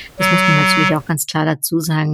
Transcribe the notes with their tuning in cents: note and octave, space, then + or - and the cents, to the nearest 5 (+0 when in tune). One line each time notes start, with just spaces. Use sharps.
F#3 +25